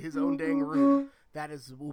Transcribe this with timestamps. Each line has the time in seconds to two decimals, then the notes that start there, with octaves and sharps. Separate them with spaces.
0.12 C#4
0.41 D#4
0.45 C#4
0.71 C#4